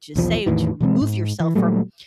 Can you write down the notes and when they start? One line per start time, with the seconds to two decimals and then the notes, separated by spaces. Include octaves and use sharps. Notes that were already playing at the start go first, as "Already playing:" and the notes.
0.16 B1 E2 F3
0.46 E2 A2 D#3 E3
0.80 B2 E3 G#3 C4
1.01 G#2
1.40 E3
1.55 A#2 F#3 G3 A3